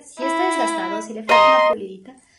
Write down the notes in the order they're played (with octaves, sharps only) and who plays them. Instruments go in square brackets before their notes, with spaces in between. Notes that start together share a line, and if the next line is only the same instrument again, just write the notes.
[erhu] E4
[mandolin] D#5 A#5 [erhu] C6